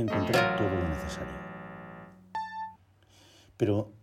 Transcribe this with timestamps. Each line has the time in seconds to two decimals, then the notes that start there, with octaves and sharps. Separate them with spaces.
0.08 F2 A3 D#5
0.33 A1 F#3 F4 A#4
2.35 A5